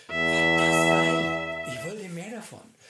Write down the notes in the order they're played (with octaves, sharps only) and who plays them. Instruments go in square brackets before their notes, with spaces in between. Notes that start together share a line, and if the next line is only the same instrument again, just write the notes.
[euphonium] E2 [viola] E5